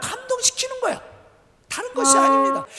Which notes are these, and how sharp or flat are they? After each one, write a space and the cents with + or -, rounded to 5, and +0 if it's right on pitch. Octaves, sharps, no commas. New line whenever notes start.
C#4 -30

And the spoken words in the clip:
감동시키는 거야. 다른 것이 아닙니다.